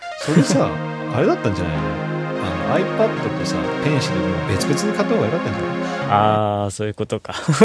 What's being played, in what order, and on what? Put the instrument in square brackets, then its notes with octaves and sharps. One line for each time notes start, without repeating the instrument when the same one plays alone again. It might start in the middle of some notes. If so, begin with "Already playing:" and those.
[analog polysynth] F5
D#5
C#5
D#3 A#3 D#4 C5
D#3 G#3 C4 F4
D#5
C#5
C5
A#4
C5
C3 D#3 F#3 C4 D#4 C#5
C5
A#4
A#4
C5
A#4
C5
F3 G#3 C4 F4 C#5
F#5
F5
C#3 F3 A#3 D#5